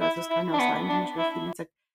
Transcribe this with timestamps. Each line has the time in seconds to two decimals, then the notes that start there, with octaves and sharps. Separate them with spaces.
0.01 E4
0.29 E4
0.53 D4
0.59 B3
0.88 D4
1.18 E4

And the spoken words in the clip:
Also es kann auch sein, zum Beispiel, dass jemand sagt,